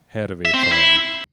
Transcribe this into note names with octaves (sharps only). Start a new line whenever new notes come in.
E5
C4
C5
E4